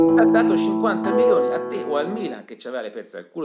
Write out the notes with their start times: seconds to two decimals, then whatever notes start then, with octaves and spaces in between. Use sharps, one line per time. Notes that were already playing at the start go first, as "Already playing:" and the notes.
Already playing: E3
0.09 A2
1.04 B2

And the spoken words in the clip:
Ha dato 50 milioni a te o al Milan che aveva le pezze al culo